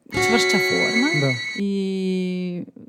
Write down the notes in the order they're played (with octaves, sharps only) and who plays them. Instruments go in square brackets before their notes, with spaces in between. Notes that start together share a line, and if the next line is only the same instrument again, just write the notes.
[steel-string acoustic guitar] C#4 F#4 [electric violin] B6 C#7